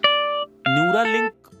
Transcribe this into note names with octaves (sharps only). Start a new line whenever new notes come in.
D5
F5
A4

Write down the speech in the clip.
न्यूरल लिंक